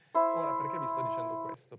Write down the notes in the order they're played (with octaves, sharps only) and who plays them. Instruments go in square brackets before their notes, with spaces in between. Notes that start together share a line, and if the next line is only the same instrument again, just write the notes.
[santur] E4 C5